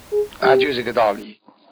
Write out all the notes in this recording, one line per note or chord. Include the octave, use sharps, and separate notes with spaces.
G#4
G4